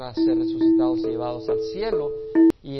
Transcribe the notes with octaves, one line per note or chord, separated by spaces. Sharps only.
E4
E4
A4
A4
A4
E4